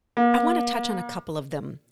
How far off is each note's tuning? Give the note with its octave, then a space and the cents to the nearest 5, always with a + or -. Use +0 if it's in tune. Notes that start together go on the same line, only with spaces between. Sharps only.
A#3 +40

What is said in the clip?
I want to touch on a couple of them.